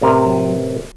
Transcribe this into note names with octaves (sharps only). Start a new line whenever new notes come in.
A1 C3 A#4